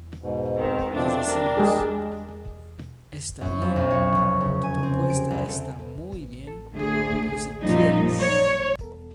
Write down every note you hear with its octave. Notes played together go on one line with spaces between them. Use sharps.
G#2 B2
D#3 C4
B2 F3 A3 C4 D4
G3 A#4
G#3 G4 G#4
F#2
F2
B1
C#5
F1
C#3
G#5
C4
D7
C2
D2 G#4
F#2 A#2 F3 G3 D#4
C#5